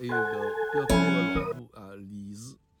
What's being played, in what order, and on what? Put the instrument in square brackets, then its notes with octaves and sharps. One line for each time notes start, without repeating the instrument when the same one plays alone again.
[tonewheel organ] A4 G#5 [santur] C5 F#5
[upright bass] F3 G3 [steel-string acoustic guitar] C#4 [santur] E4 B5
[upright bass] D#3 [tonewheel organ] A#4 D#6